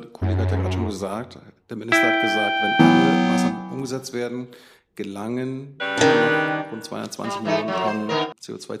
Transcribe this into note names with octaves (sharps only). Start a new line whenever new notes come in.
F#2
E4 G5
E3 F#3 B3
C#3 G3 B4
D#3 D4
G3
E3 A3 D#4
F2 F#3
C5
D3 B3 A#4